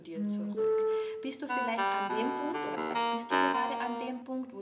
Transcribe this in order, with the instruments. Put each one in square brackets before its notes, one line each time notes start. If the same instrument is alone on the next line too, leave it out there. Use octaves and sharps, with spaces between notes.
[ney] G#3
A4
[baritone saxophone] B3
G3
B2
D3
D#2
A#3
F#2
A#3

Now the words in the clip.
dir zurück. Bist du vielleicht an dem Punkt oder vielleicht bist du gerade an dem Punkt, wo